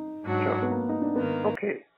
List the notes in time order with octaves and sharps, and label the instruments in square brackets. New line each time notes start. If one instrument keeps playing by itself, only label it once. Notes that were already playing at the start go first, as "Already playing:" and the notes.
Already playing: [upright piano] D#4
[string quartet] G#2 F#3 D4 F#4
[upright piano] B3
A#3
D#4
D4
[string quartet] G#2 D#3 A#3 [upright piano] B3